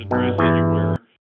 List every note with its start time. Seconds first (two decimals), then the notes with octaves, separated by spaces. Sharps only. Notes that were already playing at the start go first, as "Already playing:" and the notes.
Already playing: G2
0.11 B1 B2
0.38 E2 E3